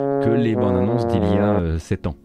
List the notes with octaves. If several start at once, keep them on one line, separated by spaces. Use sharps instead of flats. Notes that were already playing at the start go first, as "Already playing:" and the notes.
Already playing: C#3
B2
A#2
G#2